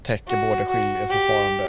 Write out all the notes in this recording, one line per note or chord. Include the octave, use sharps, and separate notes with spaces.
F#4
F#4
G4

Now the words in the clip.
täcker både skiljeförfarande